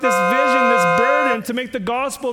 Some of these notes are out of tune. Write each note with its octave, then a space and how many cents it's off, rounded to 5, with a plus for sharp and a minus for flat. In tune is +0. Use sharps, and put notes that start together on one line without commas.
C5 -20 F5 +30 D#6 +0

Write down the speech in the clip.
this vision, this burden to make the gospel